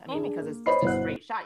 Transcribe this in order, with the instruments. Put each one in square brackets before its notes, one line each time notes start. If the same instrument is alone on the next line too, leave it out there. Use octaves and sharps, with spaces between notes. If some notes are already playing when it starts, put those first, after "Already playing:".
[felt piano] D4 G#4
A#3
C5 C#5 D#5 B5 C6 C7
G1 B2 E4 C5 F#5 F#6